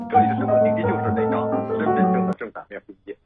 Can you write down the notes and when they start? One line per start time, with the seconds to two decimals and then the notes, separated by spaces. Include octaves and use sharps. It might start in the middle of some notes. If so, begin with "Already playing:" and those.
Already playing: A#3
0.14 A2 F#5
0.38 C4
0.48 D#5
0.61 A3
0.83 A2 A#4
1.06 A2
1.18 A4
1.29 C4
1.52 C4 G4
1.70 A4
1.75 A3
1.86 F#4
1.98 F#3
2.04 G4